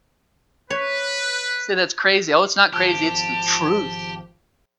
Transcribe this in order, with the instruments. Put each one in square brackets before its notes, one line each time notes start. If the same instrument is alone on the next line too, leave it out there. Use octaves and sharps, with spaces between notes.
[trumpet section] B4 [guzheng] C#5
[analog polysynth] G#1 F3 [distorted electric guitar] G4 [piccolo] A5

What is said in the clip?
Say that's crazy. Oh, it's not crazy, it's the truth.